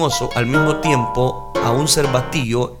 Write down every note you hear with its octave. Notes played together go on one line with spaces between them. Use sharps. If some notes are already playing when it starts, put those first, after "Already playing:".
F5 B5
C#5
G3 D#4 A#4 D#5 F6
F5 A5 B5
C#3 F3 A3 F4 C#5
D#3 F#3 C4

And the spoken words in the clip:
oso al mismo tiempo a un cervatillo,